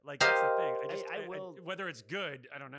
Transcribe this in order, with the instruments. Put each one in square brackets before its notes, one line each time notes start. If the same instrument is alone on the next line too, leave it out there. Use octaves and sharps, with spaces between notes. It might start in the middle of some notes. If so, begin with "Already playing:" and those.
[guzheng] G4 A#4 C5 D#5 F5